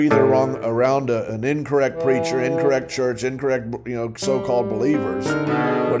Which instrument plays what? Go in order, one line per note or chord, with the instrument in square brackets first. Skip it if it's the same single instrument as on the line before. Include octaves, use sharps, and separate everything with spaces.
[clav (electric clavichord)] A2 A4 D5
[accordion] E3
[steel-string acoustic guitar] G3
[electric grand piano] C4
[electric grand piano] D3 D#4 F6 [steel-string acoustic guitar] A#4
[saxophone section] B2 [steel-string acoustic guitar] A3 D4
[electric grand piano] G#4 D#5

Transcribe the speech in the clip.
either wrong around a, an incorrect preacher, incorrect church, incorrect you know so-called believers. But